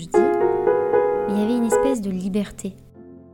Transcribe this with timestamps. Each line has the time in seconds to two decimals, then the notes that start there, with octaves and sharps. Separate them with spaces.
0.14 F4 G#4
0.40 F#4 A#4
0.67 G#4 B4
0.93 G#4 B4
1.72 G#4 B4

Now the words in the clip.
je dis. Mais il y avait une espèce de liberté.